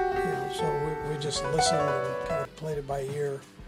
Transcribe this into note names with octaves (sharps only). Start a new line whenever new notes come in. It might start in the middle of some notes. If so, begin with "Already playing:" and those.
Already playing: F#4 G4
F#4
G4
A4
C#5
B4
F#5
E5
D5
C#5
B4
E5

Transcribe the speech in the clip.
You know, so we, we just listened and kind of played it by ear